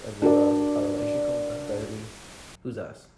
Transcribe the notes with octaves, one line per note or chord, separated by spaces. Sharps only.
D4 F#4 A#4 D5